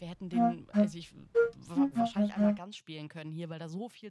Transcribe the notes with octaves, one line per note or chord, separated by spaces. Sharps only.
A#3
G#3
A#4
C#4
A#3
G#3
G#3